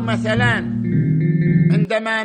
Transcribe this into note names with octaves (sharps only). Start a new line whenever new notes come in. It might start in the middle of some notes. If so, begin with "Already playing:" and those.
Already playing: A#2 G3 A#3
A#2 G3 A#3
F3
C3 D#3 G3 C4
F3
F3
C3 D#3 G3 C4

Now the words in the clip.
مثلا عندما